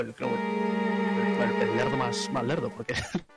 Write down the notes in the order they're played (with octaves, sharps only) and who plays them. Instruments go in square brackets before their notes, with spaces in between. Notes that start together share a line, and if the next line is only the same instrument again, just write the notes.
[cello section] G3 A3 G#4 A#4